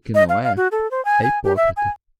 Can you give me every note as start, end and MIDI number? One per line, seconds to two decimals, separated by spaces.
0.15 0.24 75
0.29 0.42 77
0.44 0.52 77
0.57 0.68 66
0.72 0.90 69
0.91 1.03 72
1.05 1.22 80
1.23 1.39 80
1.44 1.55 67
1.57 1.70 76
1.77 1.90 80